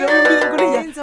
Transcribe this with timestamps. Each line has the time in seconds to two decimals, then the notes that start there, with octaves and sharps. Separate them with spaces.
0.08 F#3 D5
0.25 B2
0.41 B2
0.58 F#3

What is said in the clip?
Grabé un video con ella.